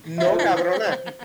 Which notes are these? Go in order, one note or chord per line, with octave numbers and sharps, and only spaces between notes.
E5
C5
F4
E4
C5